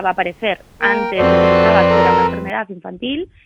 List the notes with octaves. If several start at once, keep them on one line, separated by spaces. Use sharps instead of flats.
A#3 A#4 G5
F2 C4 F#4 A4 B4 C5 D5
A4 A#4 A#5